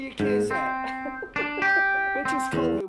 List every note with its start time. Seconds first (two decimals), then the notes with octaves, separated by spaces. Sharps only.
0.20 G#2
0.51 C4
1.36 D4
1.62 G4
2.25 C4
2.53 E2